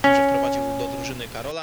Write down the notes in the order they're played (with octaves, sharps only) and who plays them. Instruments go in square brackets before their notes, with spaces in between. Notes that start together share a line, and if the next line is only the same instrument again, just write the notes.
[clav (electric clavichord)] C#4